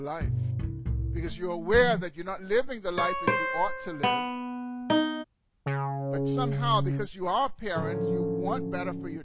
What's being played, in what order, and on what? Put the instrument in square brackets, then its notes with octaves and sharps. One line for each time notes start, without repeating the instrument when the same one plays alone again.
[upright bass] G1 B2
C2 G2
C2 A2
A3
D#3 F3
[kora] C#5
C5
B3
D#4
[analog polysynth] C#3
[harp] A2 D3 F3 F#3 C#4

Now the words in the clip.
life. Because you're aware that you're not living the life that you ought to live. But somehow, because you are parents, you want better for your